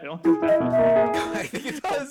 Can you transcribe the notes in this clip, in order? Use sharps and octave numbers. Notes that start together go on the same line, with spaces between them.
E4 G#4
E4
D#5
B2
E5
A#3
G#4
E4